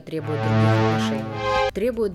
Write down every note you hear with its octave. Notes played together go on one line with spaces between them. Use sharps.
A2
G#4 C5 G5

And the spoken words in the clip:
требует других отношений, требует